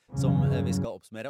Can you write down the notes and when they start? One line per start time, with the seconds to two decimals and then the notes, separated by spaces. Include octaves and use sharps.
0.12 E2 G2 C#3 F#3